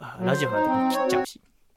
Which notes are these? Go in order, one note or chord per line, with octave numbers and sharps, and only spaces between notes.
F#3
C5
D#4
C4
C#5
F#4